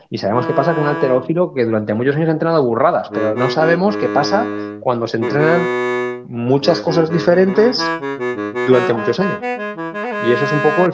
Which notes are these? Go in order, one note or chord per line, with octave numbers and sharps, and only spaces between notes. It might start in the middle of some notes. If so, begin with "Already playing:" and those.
E3
G#2
B2
F#2
G#2
B2
G#2
B2
G#2
F#2
G#2
B2
B2
C#3
E3
C#3
B2
G#2
B2
F#3
G#3
G#3
B3
G#3
E3
G#3
B3
G#3